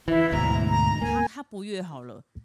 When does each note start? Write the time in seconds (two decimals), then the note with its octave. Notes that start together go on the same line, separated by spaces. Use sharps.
0.08 E3 E4
0.32 D2 G#2 B2 A#5
0.69 A#5
1.02 A#3 G#5